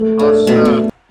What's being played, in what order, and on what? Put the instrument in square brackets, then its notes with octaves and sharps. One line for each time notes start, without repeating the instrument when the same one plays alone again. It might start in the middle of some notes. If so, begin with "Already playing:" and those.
Already playing: [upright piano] A3
[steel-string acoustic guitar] C#3 [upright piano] D4 A4 D5
[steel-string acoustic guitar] B2 [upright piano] A3
[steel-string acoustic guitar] B2